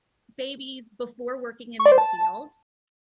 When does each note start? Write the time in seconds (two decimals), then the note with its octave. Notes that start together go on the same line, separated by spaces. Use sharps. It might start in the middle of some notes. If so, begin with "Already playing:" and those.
1.79 C#6
1.86 D5
1.92 C5
1.98 A5